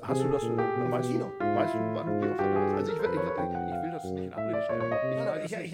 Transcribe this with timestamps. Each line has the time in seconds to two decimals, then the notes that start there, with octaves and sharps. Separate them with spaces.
0.08 C3 G#4
0.20 A4
0.31 G#4
0.42 A#2
0.58 G4
0.75 B2
1.40 G#2 F4
1.57 E4
1.74 A2
2.07 G#2 F4
2.22 F#4
2.39 G2 G4
2.56 G#4
2.72 A4
2.88 A#4
2.99 C5
3.05 F2 B4
3.17 C#5
3.27 C#5
3.38 F2 G5
3.55 F#5
3.72 F5
4.04 F#2
4.36 A2 E5
4.53 D5
4.69 A#2 C#5
4.80 C#5
4.91 D#5
5.03 C3